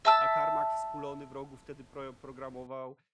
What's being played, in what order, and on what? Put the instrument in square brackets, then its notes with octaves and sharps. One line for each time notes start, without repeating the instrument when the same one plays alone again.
[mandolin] E5 A5 E6